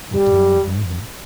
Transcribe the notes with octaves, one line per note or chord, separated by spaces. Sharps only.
G3